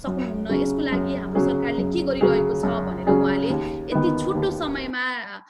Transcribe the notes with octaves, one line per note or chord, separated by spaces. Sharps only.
F#2
C#3 F#3 C#4 G#4
F#2
C#3 F#3 C#4 G#4
F#2
C#3 F#3 C#4 G#4
F#2
C#3 F#3 C#4 G#4
D#2
D#3 B3
D#2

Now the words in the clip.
सक्नुहुन्न। यसको लागि हाम्रो सरकारले के गरिरहेको छ भनेर उहाँले यति छोटो समयमा